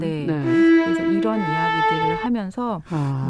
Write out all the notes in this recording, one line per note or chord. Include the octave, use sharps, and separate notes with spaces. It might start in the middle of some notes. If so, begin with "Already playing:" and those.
E4
A4